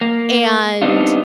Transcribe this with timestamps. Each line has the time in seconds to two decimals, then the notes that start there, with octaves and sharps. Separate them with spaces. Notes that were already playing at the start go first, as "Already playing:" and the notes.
0.01 A#3
0.82 G3 B3 C4 D4 D#4 F4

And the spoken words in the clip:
and